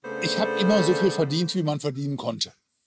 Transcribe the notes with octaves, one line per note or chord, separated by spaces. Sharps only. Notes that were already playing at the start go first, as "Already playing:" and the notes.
C#3 A3 B3 D4 A4 C5